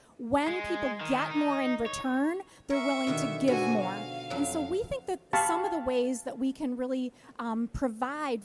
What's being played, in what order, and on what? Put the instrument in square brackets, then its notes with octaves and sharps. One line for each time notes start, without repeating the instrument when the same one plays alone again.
[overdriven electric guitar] G#3
D#3
D#4
C#5
[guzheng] A#4 [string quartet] E5 C#6
[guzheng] B2 D3 D#3
[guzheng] B2 D3 F3 [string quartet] F#4 G#4 G#5
[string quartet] F5
[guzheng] F2 F#3
[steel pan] G4 F5 A5 B5 C#6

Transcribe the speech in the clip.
when people get more in return, they're willing to give more. And so we think that some of the ways that we can really um, provide